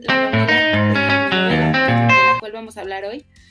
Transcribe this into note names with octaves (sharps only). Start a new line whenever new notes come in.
C4
A2
D#4
G#2
C#4
C#4
F#3
D#2
C4
A#2
C5